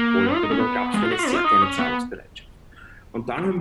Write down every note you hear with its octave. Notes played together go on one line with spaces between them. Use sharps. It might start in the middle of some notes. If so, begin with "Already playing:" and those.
Already playing: A#3
F4
D#4
C#4
B3
G#3
F4
F#4
F4
B3
F4
D#4
C#4
B3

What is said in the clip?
wollten oder da gab es eine sehr kleine Zahlungsbereitschaft. Und dann haben